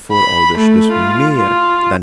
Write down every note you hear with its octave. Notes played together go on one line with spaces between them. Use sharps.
B5
A3
F4
F4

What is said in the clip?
voorouders, dus meer dan